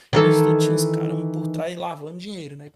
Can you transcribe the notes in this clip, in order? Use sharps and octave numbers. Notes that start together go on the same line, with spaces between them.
D#3 E3 A4